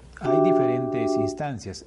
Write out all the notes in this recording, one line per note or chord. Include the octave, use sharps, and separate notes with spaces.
D4 F#4 G4 E5 G5 D6